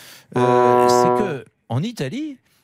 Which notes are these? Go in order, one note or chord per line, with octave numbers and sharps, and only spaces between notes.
B2